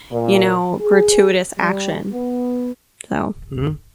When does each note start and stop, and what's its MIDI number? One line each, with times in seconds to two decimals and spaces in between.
0.11 0.54 46
0.80 1.31 68
1.58 1.97 55
2.12 2.71 59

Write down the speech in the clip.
you know, gratuitous action. So, Mhm.